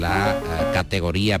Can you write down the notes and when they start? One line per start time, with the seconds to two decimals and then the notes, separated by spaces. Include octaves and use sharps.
0.08 D#3 G3
0.25 A#2 C#4
0.42 G#3
0.58 A#2 C#4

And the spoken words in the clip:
la eh, categoría